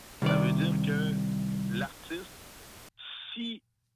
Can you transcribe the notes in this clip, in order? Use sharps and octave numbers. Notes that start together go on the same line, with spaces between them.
C2 D#3 D5